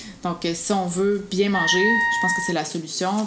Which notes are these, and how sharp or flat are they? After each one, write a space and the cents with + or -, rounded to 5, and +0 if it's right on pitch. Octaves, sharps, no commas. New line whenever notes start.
A#5 +5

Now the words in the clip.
Donc, euh, si on veut bien manger, je pense que c'est la solution.